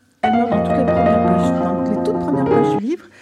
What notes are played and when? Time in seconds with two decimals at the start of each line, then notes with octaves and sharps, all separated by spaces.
0.24 F#5
0.33 A#3 F5
0.52 F2 D#5
0.69 A#3 D#5
0.87 F2 D#5
0.97 F5
1.06 A#3 D#5
1.24 F3
1.43 C4
1.60 F3
1.78 C4
1.96 F3
2.15 F3
2.33 C#3
2.46 A#4
2.51 D#3 G#4